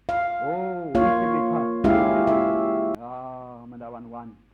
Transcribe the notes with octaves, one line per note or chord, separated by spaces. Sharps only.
F5
A#3 F4 C#5 F5
G#3 C#4 E4 G4 E5 F5
E5